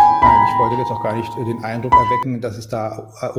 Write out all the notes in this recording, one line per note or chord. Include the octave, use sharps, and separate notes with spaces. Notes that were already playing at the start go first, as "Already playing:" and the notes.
Already playing: G5 G#5 B5
B5
A#5
B5